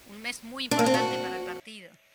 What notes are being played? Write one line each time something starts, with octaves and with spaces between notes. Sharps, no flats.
D4
A#3
C4
F#4